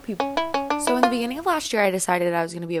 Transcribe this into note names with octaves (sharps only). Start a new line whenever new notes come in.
C#4
E4
C#4
D4
E4
F4